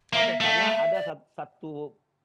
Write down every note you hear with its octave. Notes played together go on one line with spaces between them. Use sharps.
A#3 E5
A3 F5
E5
D5